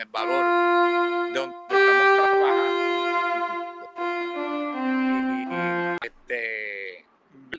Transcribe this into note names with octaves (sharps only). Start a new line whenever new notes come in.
F4
G4
F4
F4
D4
C4
F3